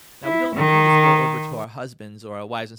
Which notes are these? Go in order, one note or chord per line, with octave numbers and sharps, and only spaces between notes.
E4
D#3